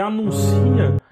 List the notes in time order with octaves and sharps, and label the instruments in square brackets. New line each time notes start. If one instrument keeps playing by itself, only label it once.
[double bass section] G2 C#3